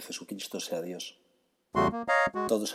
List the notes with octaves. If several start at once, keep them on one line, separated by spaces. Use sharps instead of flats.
E2 C#3 G3 A3 F#4 C6
A#3
C#5 D#5 F5 A#5
G#3 F#4